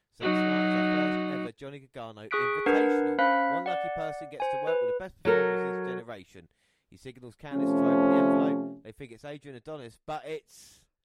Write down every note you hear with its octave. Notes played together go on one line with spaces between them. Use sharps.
F#3 D#4 F#4
G#4 C#6 D#6 F#6 B6 D7
D4 A#4 B4 F#5 G#6 C7
C#4 C5 F5 B5 F#6 B6
D5 F#5
C5 G#5
B4
F#3 A4 A#4
C3 F3 A3 C#4